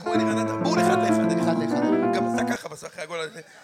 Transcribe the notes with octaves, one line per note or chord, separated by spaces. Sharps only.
F4
A2 E4
A2
A3
F3
A2 F4
F#4
A2 F4
A3 E4
F3
A#2
A#2
B3 D4
D#4
G3
E4
A#2 F4
A#2
B3